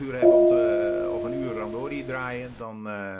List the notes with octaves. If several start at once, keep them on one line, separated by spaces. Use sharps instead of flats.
F4 C#5 D#5 E5